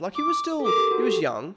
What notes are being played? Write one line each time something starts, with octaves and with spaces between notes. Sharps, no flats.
D6
A4
A#4 D6
G4
F#4
A4
G4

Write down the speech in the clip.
Like, he was still he was young.